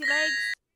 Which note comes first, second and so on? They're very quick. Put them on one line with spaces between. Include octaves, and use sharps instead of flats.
A#6 B6 G#6 F7